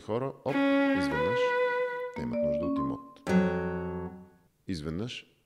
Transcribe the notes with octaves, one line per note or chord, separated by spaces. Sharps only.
C#4
B4
A#3
D5
C#4
C6
F2 F#3